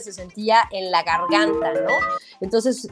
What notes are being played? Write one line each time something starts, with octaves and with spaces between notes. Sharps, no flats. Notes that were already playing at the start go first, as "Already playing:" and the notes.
C6
E4
A#4
E5
C#5
B6
D#6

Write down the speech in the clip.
se sentía en la garganta, ¿no? Entonces